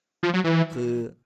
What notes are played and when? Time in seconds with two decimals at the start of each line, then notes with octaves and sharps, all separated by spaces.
0.23 F3
0.33 F#3
0.44 E3